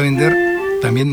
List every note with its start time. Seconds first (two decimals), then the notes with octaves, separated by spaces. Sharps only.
0.14 F4 A5
0.61 G4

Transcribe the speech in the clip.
a vender también